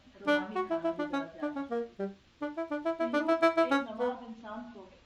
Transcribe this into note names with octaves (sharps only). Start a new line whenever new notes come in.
D4
F#4
E4
E4
D4
C#4
D4
C#4
A#3
G3
D4
E4
D4
E4
E4
D4
E4
E4
E4
C#4
B3